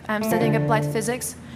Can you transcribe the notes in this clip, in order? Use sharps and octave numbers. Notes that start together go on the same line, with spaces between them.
A3
F3
D3